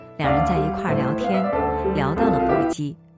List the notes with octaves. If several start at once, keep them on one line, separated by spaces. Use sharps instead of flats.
D2 D5 F5
G3
A2 C5 E5
B3 F5
E5
D5
D2 A4 C5
G3
C2 F4 A4
F4
B3 E4 G4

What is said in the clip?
两人在一块儿聊天，聊到了薄姬，